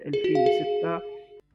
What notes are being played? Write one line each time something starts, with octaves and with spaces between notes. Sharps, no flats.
G#4
F#4
F5
G#4